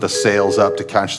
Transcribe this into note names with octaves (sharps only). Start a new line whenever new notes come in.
G#4 B4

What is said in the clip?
the sails up to catch